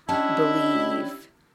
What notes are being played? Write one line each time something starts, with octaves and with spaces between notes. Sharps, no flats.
C#4 D4 E4 G4 D#5 A5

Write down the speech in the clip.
believe